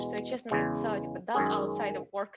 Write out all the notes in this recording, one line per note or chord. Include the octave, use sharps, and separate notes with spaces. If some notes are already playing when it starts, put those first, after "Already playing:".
Already playing: E2 B2 G#3
E2 C#3 G#3
F#2 D#3 G#3 C#4 G#4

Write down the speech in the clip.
что я честно написала, типа, does outside of work